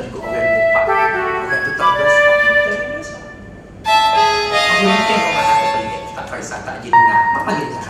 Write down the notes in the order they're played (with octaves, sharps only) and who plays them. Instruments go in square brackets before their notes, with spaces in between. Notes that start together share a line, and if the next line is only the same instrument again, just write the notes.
[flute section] E5
G4 A4
F#4
G#6
B5 D6
D5
[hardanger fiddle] E5 A5
G#4
D#5 F5
A3 F5
C#5 A5
[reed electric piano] A#5